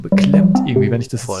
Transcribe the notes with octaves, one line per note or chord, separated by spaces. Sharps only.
G3
G3
C4
C3